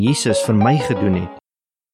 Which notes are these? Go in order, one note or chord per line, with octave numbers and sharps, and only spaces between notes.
A#3
C#5
F3
G5
B4
C#4
G#3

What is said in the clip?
Jesus vir my gedoen het?"